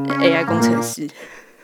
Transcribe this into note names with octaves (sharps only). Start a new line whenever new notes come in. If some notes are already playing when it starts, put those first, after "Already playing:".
Already playing: C#3
C#4
A2 A#3
A#2
A#2